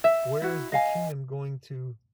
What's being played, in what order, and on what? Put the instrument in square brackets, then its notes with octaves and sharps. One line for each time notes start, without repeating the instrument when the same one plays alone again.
[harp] E5
[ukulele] E4 F#4
D#5 F5 G#5